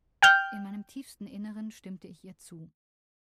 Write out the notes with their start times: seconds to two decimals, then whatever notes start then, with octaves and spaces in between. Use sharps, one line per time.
0.23 G5 F6 G6